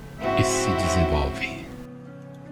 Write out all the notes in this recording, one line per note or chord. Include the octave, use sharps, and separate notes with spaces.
G#2 C4 E4 F#4 E5